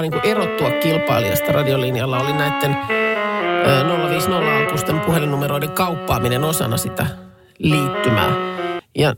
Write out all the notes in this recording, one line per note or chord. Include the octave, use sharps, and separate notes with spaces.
B3
A3
D4
C#4
A3
G#3
F3
F#3
F3
F#3
A3
F#3
G#3
F3
F#3
F#3
G#3
F#3
F3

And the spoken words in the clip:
niin kuin erottua kilpailijasta radiolinjalla, oli näiden ö, 050-alkuisten puhelinnumeroiden kauppaaminen osana sitä liittymää. Ja